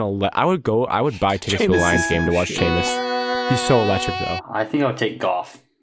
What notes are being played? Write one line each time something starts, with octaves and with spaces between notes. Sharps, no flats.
E4 G#5
B3 F#4